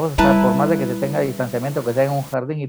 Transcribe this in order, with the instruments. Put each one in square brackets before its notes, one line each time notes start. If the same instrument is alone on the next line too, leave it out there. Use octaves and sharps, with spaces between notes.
[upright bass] G3 [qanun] E4 [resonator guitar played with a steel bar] B4 A5 A#5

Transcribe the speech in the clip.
vos? O sea, por más de que se tenga distanciamiento, que sea en un jardín y